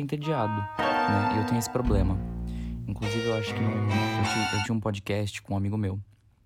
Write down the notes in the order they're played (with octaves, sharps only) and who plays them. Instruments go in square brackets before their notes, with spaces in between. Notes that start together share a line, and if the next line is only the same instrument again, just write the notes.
[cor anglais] D#4
[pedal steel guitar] B3 A#4 G5 [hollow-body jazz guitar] D#4 C#5 [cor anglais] F5 [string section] A5
[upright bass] A#1 A#3
[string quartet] A#4
G#2 B2
A2 E4 G5
F#5 A5 F6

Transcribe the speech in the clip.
entediado né? E eu tenho esse problema. Inclusive, eu acho que num, eu, tinha, eu tinha um podcast com um amigo meu.